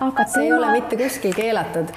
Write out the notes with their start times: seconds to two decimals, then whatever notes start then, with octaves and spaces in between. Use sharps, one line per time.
0.17 G#5
0.34 F#5
0.51 F#5
0.68 G#5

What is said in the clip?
see tema... ei ole mitte kuskil keelatud.